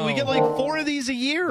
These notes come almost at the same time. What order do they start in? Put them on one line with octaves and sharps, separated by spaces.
C4 D#3 D4 D3 A#3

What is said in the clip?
No. We get like four of these a year.